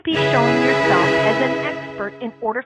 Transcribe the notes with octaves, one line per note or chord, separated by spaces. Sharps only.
C#3 E4 G#4 B4 E5